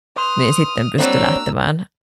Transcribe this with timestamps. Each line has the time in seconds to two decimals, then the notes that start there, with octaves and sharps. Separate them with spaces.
0.16 B4 C6 D#6 F6
0.98 F#3 G3 A#3 C4 D4 F#4 A#5 E6